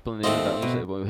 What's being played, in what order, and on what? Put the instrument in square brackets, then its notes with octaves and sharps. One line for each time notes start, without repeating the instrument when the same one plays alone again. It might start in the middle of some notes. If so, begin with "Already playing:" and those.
[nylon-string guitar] D#2 D#5 [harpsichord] A3 C4 F4
[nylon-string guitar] B2